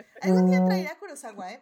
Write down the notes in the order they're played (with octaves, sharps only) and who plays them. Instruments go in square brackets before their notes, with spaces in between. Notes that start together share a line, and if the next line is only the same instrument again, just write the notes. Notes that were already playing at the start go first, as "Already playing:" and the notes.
[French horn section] F#3